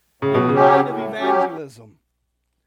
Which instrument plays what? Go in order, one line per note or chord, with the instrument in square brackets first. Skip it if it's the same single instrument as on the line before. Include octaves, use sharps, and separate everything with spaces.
[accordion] A2 [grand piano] C#3
[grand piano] B2
C#3
[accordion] F#3 C#4 G4
A2
F#3 C#4 G4